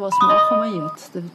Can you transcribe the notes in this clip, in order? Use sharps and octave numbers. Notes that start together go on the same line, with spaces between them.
B5
D#6
D#5
D#6